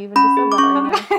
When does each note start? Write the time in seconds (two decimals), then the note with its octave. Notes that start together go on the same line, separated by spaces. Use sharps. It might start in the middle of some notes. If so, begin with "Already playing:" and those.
0.16 C#4 B5
0.37 G#4
0.52 D6
0.58 C#4 C#6